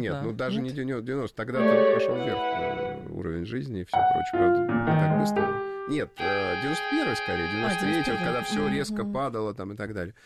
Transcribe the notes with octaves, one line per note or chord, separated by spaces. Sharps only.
G#3 A3 G4 C#5 D5
E4 B4 F#5
F#5
F4
A#2
D#3
G#3
G4
G#4 G5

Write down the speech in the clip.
Нет, ну даже не 90, тогда-то пошел вверх э, уровень жизни и все прочее, правда, не так быстро, но... Нет, э, 91-й скорее, 93-й, вот 91-й. когда все резко падало там и так далее.